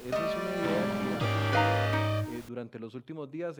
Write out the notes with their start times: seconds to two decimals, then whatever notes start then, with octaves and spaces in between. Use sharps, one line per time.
0.12 G3 A3 D5 D#5
0.64 B1 G#2
1.21 G#2 A#3 C#4 D#4 G4 D5
1.53 B4 D5 D#5 F5 A#5
1.93 D#4